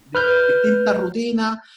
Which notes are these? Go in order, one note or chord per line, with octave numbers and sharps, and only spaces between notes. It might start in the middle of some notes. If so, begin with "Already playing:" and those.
B4 F6 G6